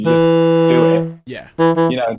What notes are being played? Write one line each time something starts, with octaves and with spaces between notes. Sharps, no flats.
E3
E3
E3